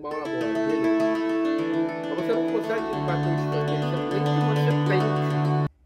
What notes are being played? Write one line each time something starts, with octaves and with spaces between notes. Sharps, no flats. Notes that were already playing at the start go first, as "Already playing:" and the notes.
A4
E4
A3
A3
A4
E4
A3
A3
A4
D4
E3
E3
A4
D4
E3
E3
D4
A3
F#4
D3
D4
A3
F#4
D3
D4
B3
D3
D3
D4
B3
D3
D3
F#4
A3
D3
D3
F#4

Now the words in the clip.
mal na bola, beleza. Mas você não consegue bater o escanteio, nem que você tente,